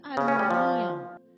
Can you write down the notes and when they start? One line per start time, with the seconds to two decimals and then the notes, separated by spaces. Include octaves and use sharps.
0.17 C#3
0.28 C#4
0.39 G3
0.50 F3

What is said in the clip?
armonía.